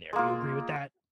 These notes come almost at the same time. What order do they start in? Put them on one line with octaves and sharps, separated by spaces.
G#3 A#3 F4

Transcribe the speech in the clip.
there. Do you agree with that?